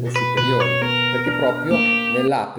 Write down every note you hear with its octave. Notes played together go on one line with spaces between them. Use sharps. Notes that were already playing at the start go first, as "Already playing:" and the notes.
Already playing: B2
B4
B2 B4
C#5
B3 A#4
D4
A#3 G4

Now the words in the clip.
o superiori perché proprio nell'app